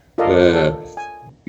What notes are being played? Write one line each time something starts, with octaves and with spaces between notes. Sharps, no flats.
F4 A4 A#4 D5 D#5 F5
A4
G#5